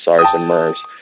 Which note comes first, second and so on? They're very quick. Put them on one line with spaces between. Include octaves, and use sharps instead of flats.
D#6 G5 A5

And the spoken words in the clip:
SARS and MERS.